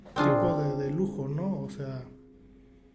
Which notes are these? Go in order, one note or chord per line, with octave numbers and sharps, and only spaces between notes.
C4 D4 F4 G#4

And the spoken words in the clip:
tipo Lujo. de, de lujo, ¿no? O sea,